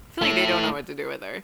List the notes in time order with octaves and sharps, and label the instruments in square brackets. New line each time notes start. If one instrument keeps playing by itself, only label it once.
[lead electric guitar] A3 E4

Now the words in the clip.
I feel like they don't know what to do with her.